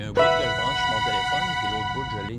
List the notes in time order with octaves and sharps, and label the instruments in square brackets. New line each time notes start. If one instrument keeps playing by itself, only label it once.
[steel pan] B4 E5 [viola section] F#5 B5